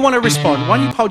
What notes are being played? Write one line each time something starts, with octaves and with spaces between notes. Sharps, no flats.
D3
D3
D3
B2